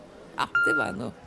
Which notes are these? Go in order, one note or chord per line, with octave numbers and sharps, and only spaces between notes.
F6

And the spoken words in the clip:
ja, det var ändå